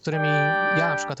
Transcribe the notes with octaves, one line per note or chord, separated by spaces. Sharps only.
G3 D4 G4 D5 G5